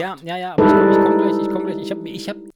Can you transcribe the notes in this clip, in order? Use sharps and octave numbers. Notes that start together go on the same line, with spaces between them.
G3 G#3 D#4 E4 A4 B4